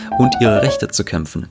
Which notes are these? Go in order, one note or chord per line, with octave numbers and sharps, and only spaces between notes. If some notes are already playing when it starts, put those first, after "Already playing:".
Already playing: A3
G5
G5
F#5
E5
D5
C#5